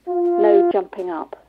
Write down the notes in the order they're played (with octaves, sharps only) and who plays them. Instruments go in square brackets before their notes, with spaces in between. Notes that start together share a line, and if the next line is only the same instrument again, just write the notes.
[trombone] F4